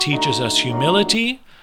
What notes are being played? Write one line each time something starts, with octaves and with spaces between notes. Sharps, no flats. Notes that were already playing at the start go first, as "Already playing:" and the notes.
Already playing: F#4
D3 A3 D#4
A#2 F#3 A3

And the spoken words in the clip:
teaches us humility,